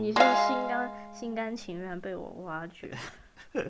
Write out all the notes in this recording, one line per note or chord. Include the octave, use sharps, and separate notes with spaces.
G#3 F5